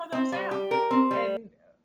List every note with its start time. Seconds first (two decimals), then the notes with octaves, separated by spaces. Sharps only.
0.12 C4
0.32 G3
0.51 G4
0.71 A#4
0.91 C4
1.11 G3